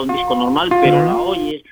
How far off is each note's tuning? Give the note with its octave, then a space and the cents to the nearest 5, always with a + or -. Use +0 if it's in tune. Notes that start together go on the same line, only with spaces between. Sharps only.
F4 +40
F4 +15